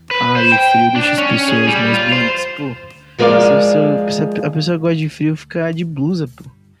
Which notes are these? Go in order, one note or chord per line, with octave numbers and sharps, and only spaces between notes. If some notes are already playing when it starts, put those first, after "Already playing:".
B4
C5
G5
D4
C#4
G#4
G3
F4
C5
F3 G#3 A#4 B4 D5 F5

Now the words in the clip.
Ai, o frio deixa as pessoas mais bonitas. Pô, se, se a pessoa gosta de frio, fica de blusa, pô.